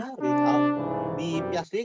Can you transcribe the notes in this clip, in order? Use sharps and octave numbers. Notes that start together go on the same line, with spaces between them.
C3 D4
C2 G#2 C#3 E3
F#2 C3 E3 G3